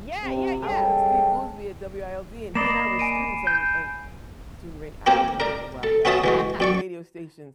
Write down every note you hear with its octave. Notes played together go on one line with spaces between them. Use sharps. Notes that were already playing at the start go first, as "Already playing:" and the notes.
C3
G3 G#3 C#4 G#4 A4 G5
A#3 D5 D#5 B5 C7 E7
G#5 D7 D#7
G6
A#3 C4 G4 A#4 G#5
D4 A#4
A4
B3 C#4 F#4 E5 A5 D#6
E3 G#3 F#4
F#2 D5 C#6